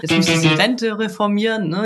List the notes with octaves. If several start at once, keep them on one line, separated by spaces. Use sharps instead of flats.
E3
E3
D#3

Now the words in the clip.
Jetzt müssen sie Rente reformieren, ne?